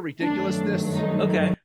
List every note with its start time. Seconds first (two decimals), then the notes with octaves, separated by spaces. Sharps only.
0.20 G2 D#3 F#3 A3 D4
0.95 D#4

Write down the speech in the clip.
Ridiculousness. Okay.